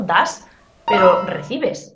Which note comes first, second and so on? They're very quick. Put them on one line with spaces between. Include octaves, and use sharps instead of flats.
A#5 F5 E6 B5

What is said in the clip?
Das, pero recibes.